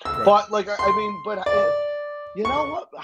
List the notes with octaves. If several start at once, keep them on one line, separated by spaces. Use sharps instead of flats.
E6
C6
D5
C#6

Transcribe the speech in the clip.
Right. But like, I mean, but uh, you know what?